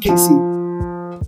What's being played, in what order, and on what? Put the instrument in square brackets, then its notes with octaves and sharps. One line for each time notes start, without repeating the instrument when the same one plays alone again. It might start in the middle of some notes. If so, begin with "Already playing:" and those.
[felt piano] F3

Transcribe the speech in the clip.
casey